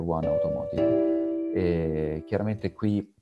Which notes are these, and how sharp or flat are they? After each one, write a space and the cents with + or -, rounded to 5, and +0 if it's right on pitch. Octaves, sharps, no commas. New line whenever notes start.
B4 +5 D5 -25
E4 +0 G4 +0 D5 -15